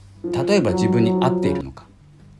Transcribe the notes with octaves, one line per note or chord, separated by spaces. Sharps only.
F3
F#3
F#3
F3
C#3